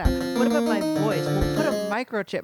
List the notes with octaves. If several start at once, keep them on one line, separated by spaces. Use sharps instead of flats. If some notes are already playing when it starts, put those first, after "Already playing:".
F3 C4
F3
A#3
A#3
D#4
D#4
D3
F3
D3
F3 C#4
G#3
G#3